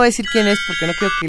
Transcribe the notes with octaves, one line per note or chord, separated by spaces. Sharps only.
F6 G#6 B6 F#7
G6 G#6
F6 C#7
G#6 C#7 F7 G7
C7
D6 F#6 G#6